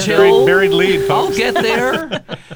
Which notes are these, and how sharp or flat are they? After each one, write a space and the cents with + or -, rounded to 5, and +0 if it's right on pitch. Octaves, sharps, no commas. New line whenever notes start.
G4 +5